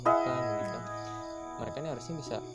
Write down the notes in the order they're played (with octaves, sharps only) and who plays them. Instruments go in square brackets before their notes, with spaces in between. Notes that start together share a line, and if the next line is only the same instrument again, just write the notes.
[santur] E4 G#4 D#5 F#5